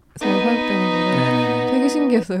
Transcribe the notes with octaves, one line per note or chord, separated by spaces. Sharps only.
B3 D#4